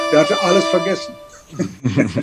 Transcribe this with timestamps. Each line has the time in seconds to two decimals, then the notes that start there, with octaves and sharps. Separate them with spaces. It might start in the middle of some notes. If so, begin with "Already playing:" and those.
Already playing: E4 D5
0.48 E4